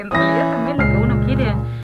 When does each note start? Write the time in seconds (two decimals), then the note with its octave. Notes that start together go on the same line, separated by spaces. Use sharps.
0.11 E3 C#4 D#6 A#6
0.78 C#2 A#2 F6 C7